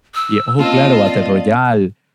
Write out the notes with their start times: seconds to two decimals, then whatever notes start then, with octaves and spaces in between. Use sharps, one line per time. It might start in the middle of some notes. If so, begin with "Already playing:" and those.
0.15 E6
0.59 A#3 C4 C#4 F4 D#5 A5
1.05 D5